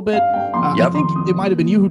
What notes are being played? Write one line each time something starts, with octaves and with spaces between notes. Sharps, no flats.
G2 F5
G2 G5
F2 C6
F2
D#3 C6
C2 D#6
D#2
D#2